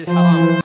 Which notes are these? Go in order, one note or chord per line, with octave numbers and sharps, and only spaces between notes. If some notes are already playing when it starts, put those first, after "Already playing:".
F3 C5
E3